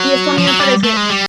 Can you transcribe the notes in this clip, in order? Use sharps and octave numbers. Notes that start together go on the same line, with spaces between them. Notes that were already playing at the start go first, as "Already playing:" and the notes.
Already playing: F#3
F3
F#3
G3
A3
G#3
G3